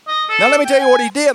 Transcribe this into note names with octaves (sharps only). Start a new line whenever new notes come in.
D#5
A4
G5
G#5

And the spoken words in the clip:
Now, let me tell you what he did.